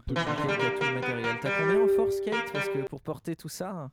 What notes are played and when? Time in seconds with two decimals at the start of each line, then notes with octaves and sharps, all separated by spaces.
0.16 E3
0.27 D3
0.38 D3
0.49 G3
0.59 A#3
0.81 A#3
1.02 B3
1.24 A#3
1.46 G3
2.32 A#3
2.55 G3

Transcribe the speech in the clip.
Kate a tout le matériel. T'as combien en force, Kate? Parce que pour porter tout ça.